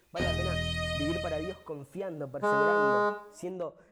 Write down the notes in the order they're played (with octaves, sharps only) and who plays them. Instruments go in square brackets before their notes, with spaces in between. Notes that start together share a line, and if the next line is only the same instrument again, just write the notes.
[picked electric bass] E1 E2 [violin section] D#5
[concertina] G#3